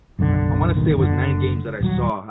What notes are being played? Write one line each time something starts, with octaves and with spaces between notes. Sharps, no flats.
F#1 B1 A#2 D3
D#1 G#1 B2 D#3
F#1 D3
D#1 F#3